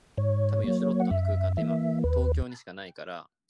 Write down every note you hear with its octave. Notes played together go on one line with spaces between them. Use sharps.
G#2 C#5
F#3 A#3
F#5
F#2 E5
E3 A#3 E5
D#2 B4